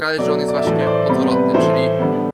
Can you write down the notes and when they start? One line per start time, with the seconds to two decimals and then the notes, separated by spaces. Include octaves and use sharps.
0.18 B2 F#3 A3 D5
0.48 D5
0.57 E5
0.63 A2 E3 A3 D5
0.81 C5
0.87 D5
1.09 C3 G3 B3
1.31 B4
1.54 A2 E3 A3 C5
1.99 D3 G3 B3